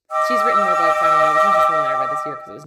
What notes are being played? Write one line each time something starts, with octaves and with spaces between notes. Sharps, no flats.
D#5 G5 D6 E6